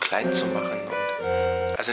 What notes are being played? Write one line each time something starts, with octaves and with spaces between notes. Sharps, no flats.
F3 F#3 C4 G4
D5
B4 D5
F2 A#4 C5 F#5